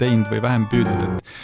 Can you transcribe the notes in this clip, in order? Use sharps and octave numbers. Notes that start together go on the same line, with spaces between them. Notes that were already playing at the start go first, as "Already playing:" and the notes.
D5 A5 D6 F#6
A5 C#6
F#3 C#4 D4 F4
A#1 F#2 G#4 A#4 G5 G#6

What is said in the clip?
teinud või vähem püüdnud, et